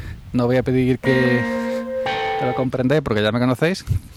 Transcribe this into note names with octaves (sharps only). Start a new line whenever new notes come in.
A#3 C5
A4 B4 G5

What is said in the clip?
No voy a pedir que, que lo comprendáis porque ya me conocéis,